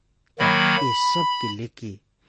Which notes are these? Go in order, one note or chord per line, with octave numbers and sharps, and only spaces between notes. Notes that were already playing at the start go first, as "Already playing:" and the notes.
D#3 F#3 A#3 B5